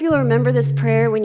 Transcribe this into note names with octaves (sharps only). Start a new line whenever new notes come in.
C#3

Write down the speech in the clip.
you'll remember this prayer when